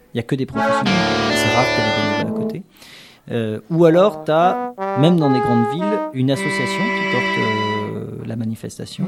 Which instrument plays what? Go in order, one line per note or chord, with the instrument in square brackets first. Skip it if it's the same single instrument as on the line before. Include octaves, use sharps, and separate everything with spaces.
[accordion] A3 C#4
[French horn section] D2 [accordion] A2 [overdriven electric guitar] D3 A#3
[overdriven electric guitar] D4
[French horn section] E2 G#3 A3
[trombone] D#3
B3
G3
G#4
D#4
[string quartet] G3 E4 [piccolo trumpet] B5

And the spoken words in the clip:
Il n'y a que des professionnels. Et c'est rare que tu aies des bénévoles à côté. Euh, ou alors, tu as, même dans des grandes villes, une association qui porte la manifestation.